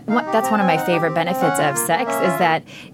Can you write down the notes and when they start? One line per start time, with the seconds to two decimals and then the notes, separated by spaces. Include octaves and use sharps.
0.09 D#4 F5
0.27 G4
0.42 C4 A#5
0.52 A5
0.59 C4 G#5
0.68 G5
0.75 D#4 F#5
0.92 G4
1.08 C4
1.25 C4
1.41 C#4 F#5
1.58 F4
1.74 A#3
1.90 A#3
2.06 C#4 E5
2.23 F4
2.39 A#3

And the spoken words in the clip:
that's one of my favorite benefits of sex is that